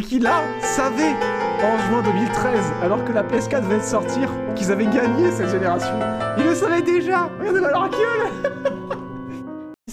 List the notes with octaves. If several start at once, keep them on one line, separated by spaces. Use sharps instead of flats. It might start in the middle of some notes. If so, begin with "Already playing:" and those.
A#2 G4 A4
B3
F3 G4 A4
G#3
G#3 G#4 A#4
G#3 A4 B4
F3 G#4 A#4
G#3 G4 A4
A#2 G4 A4
A#2
G#4 A#4
G#3
G#4 A#4
G#3
A#2 A4 B4
F3
B3
F3
A2 A#4 C5
A3
A#4
C4 A4 B4
F3
B4
F3 G#4 A#4
C4
A3
C4
A3 F#4 G#4
A2 A#4 C5
A2 A#4 C5
C4 D5 E5
C4
F3 E5 F#5
A3 E5 F#5
A2 D5 E5
C3 C5 D5
C3
C3
C3
F#3
C3
D#3
C3
C3 B4 C#5
C3
F#3
C3
F#3
C3
C3
C3
D#4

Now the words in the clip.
qui là savaient en juin 2013, alors que la PS4 venait de sortir, qu'ils avaient gagné cette génération. Ils le savaient déjà Regardez-moi leur gueule Ils